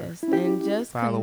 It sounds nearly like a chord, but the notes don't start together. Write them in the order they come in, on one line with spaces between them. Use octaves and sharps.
E4 C#4 G4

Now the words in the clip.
Yes. And just Follow